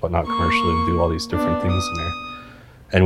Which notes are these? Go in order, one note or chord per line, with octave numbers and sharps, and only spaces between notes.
A#3 C#6
B3 D4
D#6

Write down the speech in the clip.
but not commercially and do all these different things in there. And